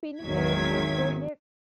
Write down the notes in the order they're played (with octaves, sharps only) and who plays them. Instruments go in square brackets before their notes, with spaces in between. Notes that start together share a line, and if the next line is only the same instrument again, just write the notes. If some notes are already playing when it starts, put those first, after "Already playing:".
[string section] G#1 E2 D#3 F#3 G#6 B6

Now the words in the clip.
benim e, çok böyle